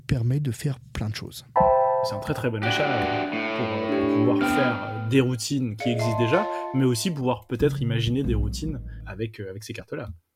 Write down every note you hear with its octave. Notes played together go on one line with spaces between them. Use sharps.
C5 E5 G5 A5 B5
D4 F#4 G4 F#6 D7
A2
D4 G4
C3 B3 G5 F6
G#4 D5 D#5 F5
D#5 E5 A5 C6
F4 C#5 F5
C#3
D3
B1 G#2
F#3
A1 D#3